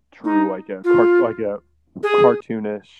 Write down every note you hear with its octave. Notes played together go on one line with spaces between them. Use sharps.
D#4
F4
G#4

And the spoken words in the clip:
drew like a cart like a cartoonish